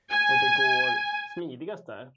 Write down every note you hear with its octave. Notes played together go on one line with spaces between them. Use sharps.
G#5